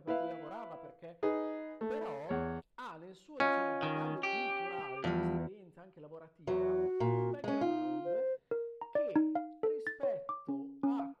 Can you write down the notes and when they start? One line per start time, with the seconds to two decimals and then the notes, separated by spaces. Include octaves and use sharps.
0.07 E4 B4 E5 F5
1.23 D#4 G#4 B4
1.81 A3
2.29 E2 C#5
3.40 C#4 F4 D#5
3.83 D#3
4.23 G4
5.04 E2 F3 G3
6.47 E2 F#3 F#4
7.00 A#2
7.44 G#3 C#4
7.61 D#4 F4
8.05 C5
8.51 A#4
8.81 A#5
8.95 D5
9.16 D#4
9.35 F5
9.63 A4
9.87 A6
10.03 C#5
10.29 D6
10.49 C#4
10.83 C#4
10.99 F5